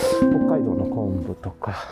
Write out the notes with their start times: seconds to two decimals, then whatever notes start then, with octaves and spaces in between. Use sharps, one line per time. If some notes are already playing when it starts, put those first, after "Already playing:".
0.03 C5
0.12 E4
0.22 C4
0.32 D4
0.41 A#3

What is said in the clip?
北海道の昆布とか、